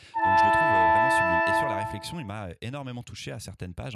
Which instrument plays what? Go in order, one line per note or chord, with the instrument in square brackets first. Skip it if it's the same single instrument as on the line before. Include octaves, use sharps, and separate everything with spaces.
[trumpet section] E4 A5